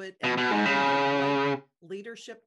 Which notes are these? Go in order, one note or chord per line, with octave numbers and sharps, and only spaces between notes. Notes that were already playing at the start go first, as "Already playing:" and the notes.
B2
B2
G#2
C#3